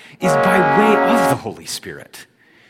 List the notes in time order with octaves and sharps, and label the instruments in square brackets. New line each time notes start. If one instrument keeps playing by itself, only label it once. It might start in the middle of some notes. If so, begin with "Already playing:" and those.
[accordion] F#3 G#3 A#3 C#4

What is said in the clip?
is by way of the Holy Spirit.